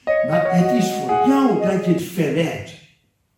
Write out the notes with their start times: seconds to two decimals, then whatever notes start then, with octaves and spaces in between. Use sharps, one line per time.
0.07 C#5 D#5
0.33 D#5
0.45 C#5 F#5
0.58 F#4 D#5
1.09 G#4 F#5
1.60 D#5